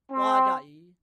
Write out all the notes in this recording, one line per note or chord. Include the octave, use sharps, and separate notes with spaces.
C4